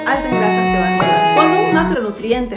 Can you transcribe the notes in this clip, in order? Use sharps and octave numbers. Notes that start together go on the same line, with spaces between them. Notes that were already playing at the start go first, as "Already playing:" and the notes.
Already playing: D#4
F#3 F#4
E3 G#4
F#4
F#3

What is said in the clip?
alta en grasas te va a engordar. Cuando un macronutriente